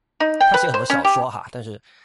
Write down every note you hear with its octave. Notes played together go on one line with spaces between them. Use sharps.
D#4
G5
B4
C5
C#4
G4